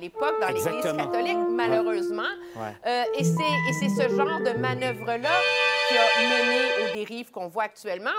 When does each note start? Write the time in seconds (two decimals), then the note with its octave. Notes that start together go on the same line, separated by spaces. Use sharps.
0.16 A4
0.62 D#4
0.99 F4
3.05 A4
3.20 E3
3.37 B5
3.53 B6
3.69 D#3
3.81 G3
3.97 A#4
4.11 G4
4.29 A6
4.41 A4
4.56 B2
4.79 D7
5.25 B4 D5 A5 D#6 G6